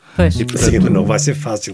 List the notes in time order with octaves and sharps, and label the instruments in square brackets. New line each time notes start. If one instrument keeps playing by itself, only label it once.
[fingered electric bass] F2
B2
G#1 D2
F#3 C4
C3 E3 G3 G#3
D3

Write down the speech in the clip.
Pois. E, portanto, Sim, não vai ser fácil.